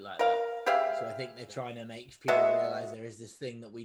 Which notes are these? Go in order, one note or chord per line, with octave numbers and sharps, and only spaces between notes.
A#4 F5
G4 G#4 E5 F5
G#3 B3 F#4 E5